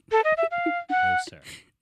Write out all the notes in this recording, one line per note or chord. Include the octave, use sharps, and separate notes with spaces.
A4
D#5
E5
F5
F#5